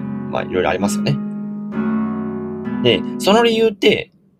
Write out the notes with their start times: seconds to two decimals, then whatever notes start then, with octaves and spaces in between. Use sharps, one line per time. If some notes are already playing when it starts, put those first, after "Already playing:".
Already playing: F#2 C#3 G#3 B3
0.81 D#3 G#3 D#4
1.72 F#2 D#3 A3 C#4 F#4
2.65 B2 G#3 B3